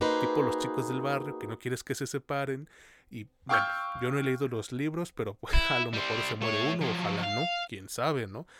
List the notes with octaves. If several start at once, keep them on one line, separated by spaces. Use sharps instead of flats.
A#3 D#4 F#4 G#4 B4 C5
F5 G5 C#6 E6 F6 G6
E4
G3 C4
A3 C#5
F3 F#3
F5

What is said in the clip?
tipo los chicos del barrio, que no quieres que se separen. Y bueno, yo no he leído los libros, pero pues, a lo mejor se muere uno, ojalá no, quién sabe, ¿no?